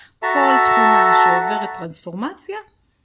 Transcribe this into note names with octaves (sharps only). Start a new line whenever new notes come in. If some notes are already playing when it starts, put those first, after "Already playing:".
F#4 A4 E5 A5 A#5